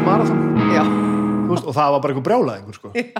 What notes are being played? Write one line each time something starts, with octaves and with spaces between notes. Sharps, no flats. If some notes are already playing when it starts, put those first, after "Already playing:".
Already playing: D#3 F#3 A#3 E4 G#4
B2 G#3 D#4 G#4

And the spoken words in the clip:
í já, veist, og það var bara einhver brjálaðingur sko.